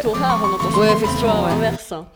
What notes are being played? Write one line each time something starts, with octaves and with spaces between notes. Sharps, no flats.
F3 G#3 C4 D6
C#6
C#6
E2 C#3 E3 A3 C4 C#6
C6
C6
E2 C#3 E3 A3 C4 B5
A#5
E2 B2 G3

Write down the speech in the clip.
plutôt rare, on entend souvent Ouais, l'histoire effectivement, ouais. inverse.